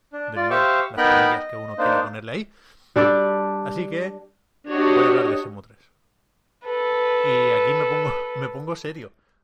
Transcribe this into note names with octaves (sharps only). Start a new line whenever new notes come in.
D4
F4 D5
G4 C5 E5 F5 C#6
B3 D#4 A#4 G5 B5 F#6
D#5
A#3 D4 D#4 C5
G3 D4 A4 D5
D4 F#4 G4 C#5 D#5
A4 B4